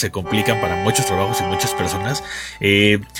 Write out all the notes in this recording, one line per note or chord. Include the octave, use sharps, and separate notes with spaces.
G3 C#4 G4